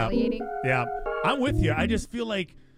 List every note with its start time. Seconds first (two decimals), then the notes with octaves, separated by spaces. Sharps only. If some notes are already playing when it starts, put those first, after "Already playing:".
0.12 A#3 C4 C#4 A#4 B4
0.40 G#4 F5 F#5
1.06 G#4 A#4 D#5 G#5 C#6 F6
1.47 A2 D#4 F4
1.77 E2 A#3 C#4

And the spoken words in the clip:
humiliating. Yeah, I'm with you. I just feel like